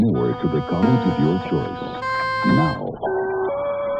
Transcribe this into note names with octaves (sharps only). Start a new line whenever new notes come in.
B3
A#3
C5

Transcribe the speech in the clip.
more to the college of your choice. Now.